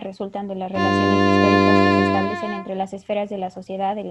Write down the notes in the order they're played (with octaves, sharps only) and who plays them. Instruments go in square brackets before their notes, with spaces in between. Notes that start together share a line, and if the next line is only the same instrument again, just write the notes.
[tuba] G2 [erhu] F4